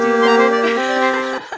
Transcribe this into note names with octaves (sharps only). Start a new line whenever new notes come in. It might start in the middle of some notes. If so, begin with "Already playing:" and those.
Already playing: A#3 G4
C6
A#5
C5
D5
G5
C4 G4
D5
C5
C5